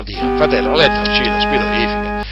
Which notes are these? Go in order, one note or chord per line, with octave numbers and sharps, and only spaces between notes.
B3 G4
G#3 G#5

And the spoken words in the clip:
a dire. Fratello, la lettera uccide, lo spirito vivifica.